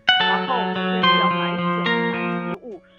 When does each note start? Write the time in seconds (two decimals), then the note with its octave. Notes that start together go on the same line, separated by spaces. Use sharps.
0.09 F#5
0.20 F#3 A4 A5
0.48 F#3
0.76 F#3
1.03 F3 C5 C6
1.31 F3
1.59 F3
1.86 A#3 A#4 A#5
2.14 F3